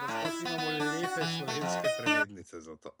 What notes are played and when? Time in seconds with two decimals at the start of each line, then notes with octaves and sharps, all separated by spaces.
0.08 A2
0.25 E4
0.45 B3
0.58 B3
0.80 D4
1.03 F#4
1.21 E3
1.48 A3
1.61 F2
1.84 D#5
2.06 D4